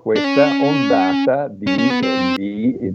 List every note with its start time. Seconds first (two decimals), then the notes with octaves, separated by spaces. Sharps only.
0.16 D4
0.24 C#4
1.67 C#4
1.78 C#4
1.90 B3
2.03 C4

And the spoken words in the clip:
questa ondata di, eh, di,